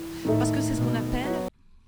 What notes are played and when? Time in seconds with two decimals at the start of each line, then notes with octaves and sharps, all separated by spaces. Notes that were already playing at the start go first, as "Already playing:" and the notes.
Already playing: E3
0.24 A2 D#3 A3 D#4 A4 E5
0.74 B2
1.22 F#3 B3 F#4 C#5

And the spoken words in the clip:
Parce que c'est ce qu'on appelle,